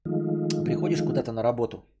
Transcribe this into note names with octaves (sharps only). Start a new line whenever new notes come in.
D#3 F3 G#3 A3 D#4 F4